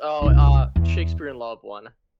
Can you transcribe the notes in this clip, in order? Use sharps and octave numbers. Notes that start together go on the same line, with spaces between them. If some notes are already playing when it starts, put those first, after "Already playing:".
C2 D#4
E2